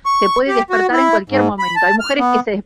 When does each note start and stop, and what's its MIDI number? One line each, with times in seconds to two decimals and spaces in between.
0.06 0.38 85
0.48 0.62 67
0.70 0.87 66
0.92 1.17 64
1.30 1.48 44
1.59 1.75 83
1.76 1.95 81
2.00 2.13 89
2.19 2.40 59